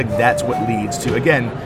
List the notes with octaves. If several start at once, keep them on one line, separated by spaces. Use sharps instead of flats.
D5
F#5
F5
G#4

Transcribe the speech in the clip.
like that's what leads to again